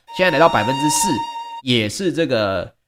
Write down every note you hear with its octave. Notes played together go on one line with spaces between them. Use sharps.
A#5